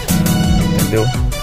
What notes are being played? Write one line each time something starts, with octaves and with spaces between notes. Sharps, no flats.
F2 G#2 D#3 E3